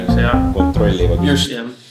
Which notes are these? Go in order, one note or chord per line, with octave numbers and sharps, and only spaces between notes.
A#1 A#2 F3 A#3
D1 A1 F2 C4
D#2 C#4
D1 A#1 A2 E3
A#1 G#2
F2 F3